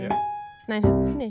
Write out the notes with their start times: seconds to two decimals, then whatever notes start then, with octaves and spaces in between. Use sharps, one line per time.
0.10 G#5
0.83 C2